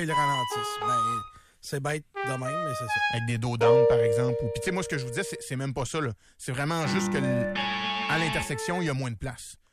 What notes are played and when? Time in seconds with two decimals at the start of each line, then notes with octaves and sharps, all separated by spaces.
0.11 B5
0.52 G#4
0.84 D#6
2.16 G4
2.45 D#5
2.89 G#5
3.61 A#4 D5
6.84 G2 A#2
7.21 D5
7.56 A3 C#5 G#5
8.48 A4